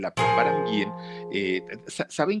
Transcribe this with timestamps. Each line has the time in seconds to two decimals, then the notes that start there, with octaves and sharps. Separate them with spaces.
0.17 F3 G#4 A#4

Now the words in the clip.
la preparan bien, eh, saben